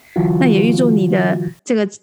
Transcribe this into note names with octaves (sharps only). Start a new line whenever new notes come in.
D3 E3 F#3 F4 F#4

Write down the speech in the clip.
那也预祝你的这个